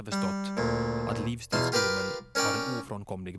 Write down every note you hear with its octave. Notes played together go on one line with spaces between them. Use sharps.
G3
D2 A#2
E2 B2 F4 C6
F4 G4 A#4 B4 F5 G5
C#4 A#4 C#5 D5 G5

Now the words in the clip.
ha förstått att livstidsdomen var en ofrånkomlig